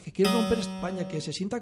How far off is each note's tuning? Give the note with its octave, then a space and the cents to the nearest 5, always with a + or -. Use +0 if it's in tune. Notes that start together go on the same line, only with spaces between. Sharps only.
F#3 +35 D#6 +0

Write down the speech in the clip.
que quiere romper España, que se sienta